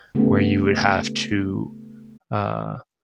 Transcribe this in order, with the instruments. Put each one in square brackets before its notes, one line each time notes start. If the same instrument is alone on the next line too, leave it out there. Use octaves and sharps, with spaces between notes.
[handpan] C#3 A3 B3 G4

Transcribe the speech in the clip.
where you would have to uh,